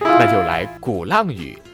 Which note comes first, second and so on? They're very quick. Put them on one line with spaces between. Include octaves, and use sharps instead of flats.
G#4 E4 F4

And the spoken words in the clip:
那就来鼓浪屿